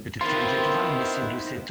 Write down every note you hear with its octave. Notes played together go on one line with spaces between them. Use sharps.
D#3 B3 C4 E4 F4 C5 C6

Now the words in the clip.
peut-être caricatural, mais c'est de cet